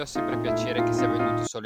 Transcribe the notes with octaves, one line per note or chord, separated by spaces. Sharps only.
A3 D#4 F4
A#2
A3 E4
A#2
A#2 D#4 F4
A#2 D#4 F4
A#2
D#4 F4
A#2